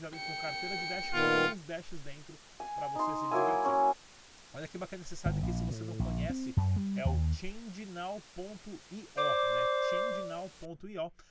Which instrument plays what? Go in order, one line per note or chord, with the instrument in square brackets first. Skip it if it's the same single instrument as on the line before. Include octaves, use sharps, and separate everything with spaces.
[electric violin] G5 C#7
[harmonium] A#2 D#3 B3 [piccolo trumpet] F4
[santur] G#5
D#4 C6
F#3 A#3 E4 G#5
C#4
[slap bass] G1
A#1
A2
A#1
C4
F#2
G3
D#2
[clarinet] C5 [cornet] D5 [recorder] D6